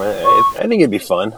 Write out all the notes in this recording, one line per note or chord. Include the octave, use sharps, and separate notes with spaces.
C#6